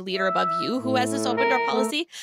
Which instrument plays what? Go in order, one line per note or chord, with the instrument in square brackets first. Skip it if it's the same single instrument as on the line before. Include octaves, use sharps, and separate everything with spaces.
[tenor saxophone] E5
A2
A#4
A3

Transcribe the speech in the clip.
leader above you who has this open door policy,